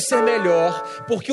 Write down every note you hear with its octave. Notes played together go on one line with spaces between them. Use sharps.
D4 A4 C#5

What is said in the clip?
ser melhor porque